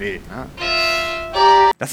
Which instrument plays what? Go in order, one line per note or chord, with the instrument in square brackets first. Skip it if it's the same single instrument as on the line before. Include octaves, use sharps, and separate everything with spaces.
[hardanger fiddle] F4 E5
[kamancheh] G4 A#5 [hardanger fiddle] D5